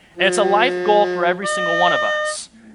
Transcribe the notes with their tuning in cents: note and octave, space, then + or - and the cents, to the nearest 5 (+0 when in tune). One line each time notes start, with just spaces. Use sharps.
F3 +45
D#5 -40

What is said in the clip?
And it's a life goal for every single one of us.